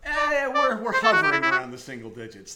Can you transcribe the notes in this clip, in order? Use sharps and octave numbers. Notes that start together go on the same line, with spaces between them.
D5
D5
C5
A4
F#4
G4
E4
E4
F#4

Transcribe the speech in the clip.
Eh, we're, we're hovering around the single digits.